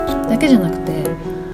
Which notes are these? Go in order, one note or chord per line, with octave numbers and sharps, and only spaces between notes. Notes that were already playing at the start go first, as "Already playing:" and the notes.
Already playing: E4 F#4 G#4
C#4
E3
F#3
F#3
F#3
E3
F#3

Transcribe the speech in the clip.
だけじゃなくて